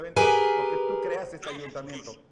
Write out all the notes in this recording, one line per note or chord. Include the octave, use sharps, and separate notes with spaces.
G4 G#4 A#4 B4 G#5